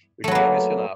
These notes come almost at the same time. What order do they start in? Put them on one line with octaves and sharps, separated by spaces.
A3 F#3 B4 A#3